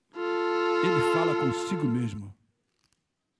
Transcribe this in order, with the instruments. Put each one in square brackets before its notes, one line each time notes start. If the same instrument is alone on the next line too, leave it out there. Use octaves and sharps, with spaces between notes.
[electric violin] F4 A4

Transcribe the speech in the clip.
ele fala consigo mesmo: